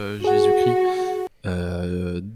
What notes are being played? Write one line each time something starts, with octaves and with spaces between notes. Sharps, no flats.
F#4 G#4 F#5